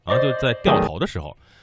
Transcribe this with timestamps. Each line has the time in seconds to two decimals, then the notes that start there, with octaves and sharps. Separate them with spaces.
0.09 C5 D5 D#5
0.67 B1 D#3 A3 G#4 D5 D#6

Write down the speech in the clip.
然后就在掉头的时候，